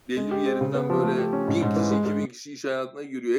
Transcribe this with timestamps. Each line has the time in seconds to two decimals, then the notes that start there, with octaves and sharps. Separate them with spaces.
0.17 G#3
0.31 G4
0.46 C4
0.61 C#3
0.75 B3
0.90 F3
1.03 A3
1.19 G4
1.33 C#4
1.47 G#2
1.62 G#2
1.76 E3
1.91 G#3
2.05 G#3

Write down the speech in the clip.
Belli bir yerinden böyle bin kişi, iki bin kişi iş hayatına giriyor.